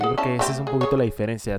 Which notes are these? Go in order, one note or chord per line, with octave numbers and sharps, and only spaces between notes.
G#4 F#5
C#4 E4 A5
A3 C4 G4
G#4
G#4 C#5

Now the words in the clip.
Yo creo que esa es un poquito la diferencia.